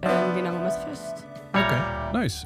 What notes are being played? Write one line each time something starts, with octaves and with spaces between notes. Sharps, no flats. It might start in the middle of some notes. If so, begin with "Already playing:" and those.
F3 B3 D4 E5
A#2 G3 C#5 A#5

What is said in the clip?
En Dynamo Metalfest. Oké, Nice.